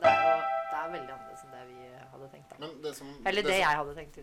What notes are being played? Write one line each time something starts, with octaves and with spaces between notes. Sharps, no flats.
E5 G5 E7